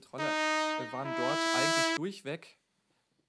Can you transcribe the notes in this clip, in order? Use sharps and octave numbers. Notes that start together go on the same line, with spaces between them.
D#4
E4